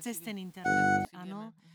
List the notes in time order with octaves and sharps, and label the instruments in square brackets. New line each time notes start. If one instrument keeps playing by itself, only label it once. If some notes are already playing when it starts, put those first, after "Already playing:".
[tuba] G1 [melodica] F#5